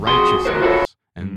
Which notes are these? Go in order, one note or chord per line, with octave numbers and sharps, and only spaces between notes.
F2 F#4 G#4 C6
E3 F#3 F#4 A#4 C5
F4 F#4 A4 B4 C#5 E5